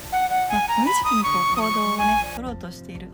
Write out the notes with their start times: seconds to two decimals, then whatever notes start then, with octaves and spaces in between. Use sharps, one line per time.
0.12 F#5
0.31 F#5
0.49 G#5
0.68 A#5
0.86 B5
1.05 D#6
1.23 C#6
1.56 D#6
1.62 C#6
1.98 G#5